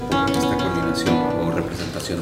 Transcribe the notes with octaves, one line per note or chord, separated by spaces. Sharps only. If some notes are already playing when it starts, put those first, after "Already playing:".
Already playing: B3
E3 C#4
C#4
B3
C#4
E3 C#4
B3
E3 B3 D4
B3